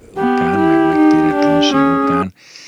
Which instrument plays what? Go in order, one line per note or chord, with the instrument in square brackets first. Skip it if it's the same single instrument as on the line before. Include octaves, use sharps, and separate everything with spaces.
[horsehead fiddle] B3 [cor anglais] G4
[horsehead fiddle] E4
D#4
D4
[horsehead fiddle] C#4 [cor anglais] G#4